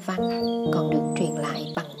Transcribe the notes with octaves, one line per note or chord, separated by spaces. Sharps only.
A#3
A#3
D#3
A#3